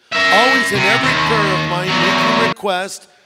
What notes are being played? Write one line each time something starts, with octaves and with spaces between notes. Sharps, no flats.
A#4 E5
C3
D#2
E2 F#3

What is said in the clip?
always in every prayer of mine, making request